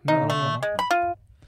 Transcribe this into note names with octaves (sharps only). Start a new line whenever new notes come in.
D#4
A3
G#3
B5
F4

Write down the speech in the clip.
Non, Non, non, non, non.